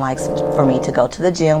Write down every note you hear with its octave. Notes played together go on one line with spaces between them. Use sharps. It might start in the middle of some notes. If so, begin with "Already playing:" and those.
E2 D3 D#3 F3 C5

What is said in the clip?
likes for me to go to the gym